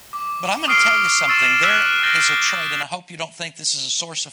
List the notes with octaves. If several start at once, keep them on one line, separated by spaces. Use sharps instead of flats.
D6
C#6 D#6 F6 C7 D7 G7
C#6 E6 A6 E7
E6 F#6 B6 D#7
F6 G6 A6 A#6 D7 G7